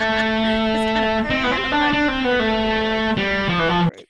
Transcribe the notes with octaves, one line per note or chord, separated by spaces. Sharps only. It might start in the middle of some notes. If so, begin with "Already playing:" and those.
Already playing: A3
C4
B3
C4
D4
D4
C4
B3
A3
G3
F3
E3
F3